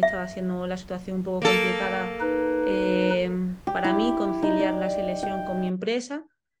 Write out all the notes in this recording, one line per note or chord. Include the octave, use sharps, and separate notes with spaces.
E5
A#3 A4
D#4 B4
G4
E4
D#4
D5
G5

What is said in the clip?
estaba siendo la situación un poco complicada eh, para mí conciliar la selección con mi empresa.